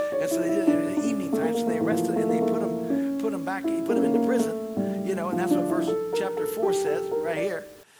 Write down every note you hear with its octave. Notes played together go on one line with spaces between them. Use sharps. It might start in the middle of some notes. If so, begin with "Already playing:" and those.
Already playing: D5
C#5
E4
E4
D4
D4
C#4
A3
A#3
A#3
A3
E3
F3
A3
A#3
A3
C#4
E4
A#3
C#4
A#3
A#3
A3
G3
F3
D4
E4
A4
A#4
A4
G4
A4
A#4
D5